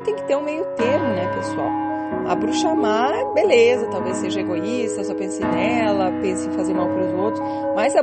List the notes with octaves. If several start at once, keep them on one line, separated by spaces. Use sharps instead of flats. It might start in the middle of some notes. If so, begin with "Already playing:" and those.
Already playing: C#3 F#3 B5
C#5
B5
C#5
G#2 C#3 B5
C#5
B5
D#4
G#5
D#5
F#2 B2 F#4
D#4
G#5
G#4
B5
G#5
G#2 D#5
G#4
G#2
B5
B2
G#2 D#4
D#5
B4
G#4
D#4
D#5
F#2 B2 D#4
D#4
G#5
B4
D#4
D#4
G#2 C#3 C#5
C#5
B5
G#5
C#5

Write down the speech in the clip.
tem que ter um meio termo, né, pessoal? A bruxa má, beleza, talvez seja egoísta, só pense nela, pense em fazer mal para os outros, mas a